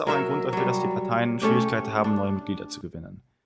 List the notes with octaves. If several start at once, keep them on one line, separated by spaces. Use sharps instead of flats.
F#3 A#4 E5
F#3 G3
A3 C#4 G4
D4